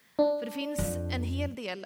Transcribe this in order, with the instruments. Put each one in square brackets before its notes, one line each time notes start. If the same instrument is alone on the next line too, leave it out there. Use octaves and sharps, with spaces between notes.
[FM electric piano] D4
[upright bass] F2